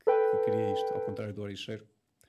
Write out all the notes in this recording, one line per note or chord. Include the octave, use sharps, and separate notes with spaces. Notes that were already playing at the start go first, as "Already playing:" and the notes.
A4 B4 G5